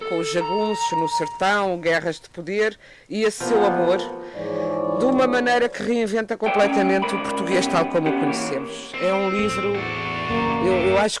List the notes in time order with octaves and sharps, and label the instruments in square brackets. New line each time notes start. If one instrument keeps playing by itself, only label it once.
[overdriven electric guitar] A4
A#5
[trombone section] A1 A#3 B3 [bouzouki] F3
[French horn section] G#2 E3 F3 G#4 C#5 D5
[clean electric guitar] A4 B4 C#5 D5 E5 G5
A3 C#4 G5 A#5
C#2 E3 C#4 A#4 D5 B5
G#2 B2 B3 C#4 E4 G4
B3 C#4 G4
E3 A#3 C#5
[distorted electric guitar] C4
[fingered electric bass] A2 A3
[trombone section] E2 [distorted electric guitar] D4 F#4
[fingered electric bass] A1 F#2 C#3 [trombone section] A#3
[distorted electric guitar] G4 E5